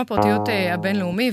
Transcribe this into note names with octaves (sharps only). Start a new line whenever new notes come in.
G#2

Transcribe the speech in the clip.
הפרטיות אה, הבינלאומי,